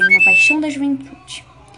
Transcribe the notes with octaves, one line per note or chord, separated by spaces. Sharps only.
G6
C#7
E7